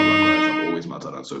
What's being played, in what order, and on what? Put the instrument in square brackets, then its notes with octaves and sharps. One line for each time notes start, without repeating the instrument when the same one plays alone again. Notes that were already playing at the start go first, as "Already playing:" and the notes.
Already playing: [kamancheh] D#4